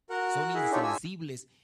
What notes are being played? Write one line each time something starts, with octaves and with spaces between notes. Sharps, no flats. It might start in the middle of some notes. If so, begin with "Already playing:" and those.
F#4 A#4 F#5
E4 G#4
D4 D#4 F4 G4 A4 C#5
G#5 E6